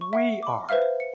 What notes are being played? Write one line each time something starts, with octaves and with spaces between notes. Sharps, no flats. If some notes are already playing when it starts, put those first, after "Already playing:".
C#6
E5 F#5
B5 D6
B4 C5 E5 F5 F6
C5
C#7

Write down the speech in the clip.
we are,